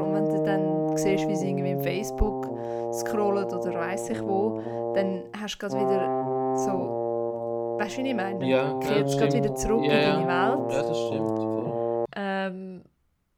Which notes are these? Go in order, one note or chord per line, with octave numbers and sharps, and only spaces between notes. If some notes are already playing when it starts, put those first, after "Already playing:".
Already playing: D#3
C#3
C3
A#2
A2
A#2
C3
C3
A#2
A#2
A#2
C3
C#3
C3
A#2
A2
A#2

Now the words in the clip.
Und wenn du dann siehst, wie sie irgendwie im Facebook scrollen oder weiß ich wo, dann hast du gerade wieder so, weißt du, wie ich meine? Dann ja, kehrt es gerade wieder zurück ja, in deine Welt. Ja, das stimmt, voll. Ähm,